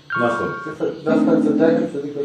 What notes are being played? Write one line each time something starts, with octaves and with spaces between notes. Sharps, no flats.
C#6 F6 G6
A3 C4 D4 D#4